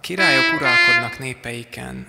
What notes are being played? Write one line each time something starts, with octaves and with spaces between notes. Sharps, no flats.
E4
F4